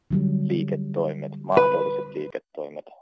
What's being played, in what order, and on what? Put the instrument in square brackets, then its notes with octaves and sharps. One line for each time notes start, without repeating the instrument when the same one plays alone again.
[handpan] D3 F#3 G3
[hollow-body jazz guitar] B4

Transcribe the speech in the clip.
liiketoimet, mahdolliset liiketoimet